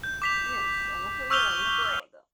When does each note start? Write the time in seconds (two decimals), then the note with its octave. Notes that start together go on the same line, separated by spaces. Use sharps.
0.04 G6
0.22 D6 B6 F7
1.30 C#6 E6 F6 G6 F7 G7